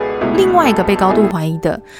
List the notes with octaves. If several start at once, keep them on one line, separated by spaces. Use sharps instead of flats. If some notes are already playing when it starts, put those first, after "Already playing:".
Already playing: C#2 B2 A3 G#4 B4 D5 F#5
C#2 B2 A3 E4
A4
B2 A3 E4 G#4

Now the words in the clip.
另外一个被高度怀疑的